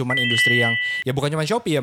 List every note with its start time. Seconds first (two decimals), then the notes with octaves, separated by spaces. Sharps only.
0.10 B6
0.17 G7
0.24 E7
0.31 F#7
0.38 B6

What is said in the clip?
cuman industri yang, ya bukan cuma Shopee ya.